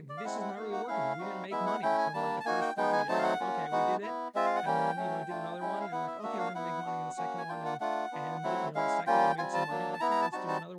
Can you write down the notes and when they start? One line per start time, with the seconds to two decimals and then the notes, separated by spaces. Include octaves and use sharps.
0.09 D5
0.18 F5
0.25 G#3 C4 E4 F#5
0.41 F#5
0.56 A#3 D#4 F#4 F5
0.73 F#5
0.88 A3 C#4 E4 F5
1.19 G3 C4 D#4 F#4
1.51 G#3 B3 E4 E5
1.66 F#5
1.82 A3 C#4 E4 G5
1.98 G#5
2.14 G3 A#3 D4 A5
2.40 A5
2.45 A#3 D#4 F#4 G#5
2.61 G5
2.77 G#3 B3 D#4 G5
2.93 G#5
3.08 F#3 A3 C4 D#4 A5
3.19 F5
3.24 F#5
3.40 A#3 C#4 F4
3.72 G#3 B3 D#4 F#4
4.03 B3 E4
4.35 G#3 C4 F4 E5
4.46 F5
4.56 F#5
4.66 G3 A#3 C#4 G5
4.97 F#3 A3 C#4
5.29 A3 D4 F4
5.61 G#3 C#4 E4
5.81 F5
5.92 B3 E4 F#5
6.08 E5
6.19 D#5
6.23 A#3 D4 F#4 E5
6.32 F#5
6.39 F5
6.55 B3 E4 F#5
6.86 B3 D4 F#4
7.17 A#3 C#4 F#4
7.38 G#5
7.49 A#3 D4 F4 G5
7.65 F#5
7.80 A3 D4 F4 F#5
8.12 B3 D4 F4
8.44 F#3 A3 C4 E4
8.75 G#3 C#4 E4 F5
9.06 G3 A#3 C#4 F4 G5
9.38 G3 C4 F4 G#5
9.54 A5
9.69 F#3 A#3 D4
9.94 A5
10.00 B3 E4 A#5
10.11 A#5
10.22 A5
10.32 G3 C4 D#4 F#4 A5
10.48 A5